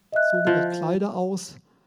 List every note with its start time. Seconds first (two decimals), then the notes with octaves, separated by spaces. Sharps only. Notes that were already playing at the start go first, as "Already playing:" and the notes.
0.12 D#5 E5 F#6
0.47 F3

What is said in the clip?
zogen ihre Kleider aus,